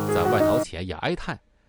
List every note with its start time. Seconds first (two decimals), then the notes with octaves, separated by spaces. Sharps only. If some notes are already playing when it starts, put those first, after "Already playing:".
Already playing: G#2 D#3
0.09 G#4
0.25 F#4
0.40 D#4